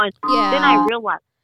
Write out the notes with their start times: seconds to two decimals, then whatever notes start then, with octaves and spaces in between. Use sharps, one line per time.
0.23 D4 C6 D#6
0.63 D4 G#5 C6